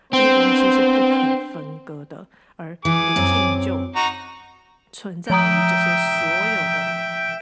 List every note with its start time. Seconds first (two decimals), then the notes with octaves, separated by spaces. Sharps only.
0.13 B3 C4 D4 C5
2.85 E3 G#4 D6
3.16 F#2 F#3 C4
3.96 D#4 F#4 A#5
5.30 F3 E5 G5 A#5 D#6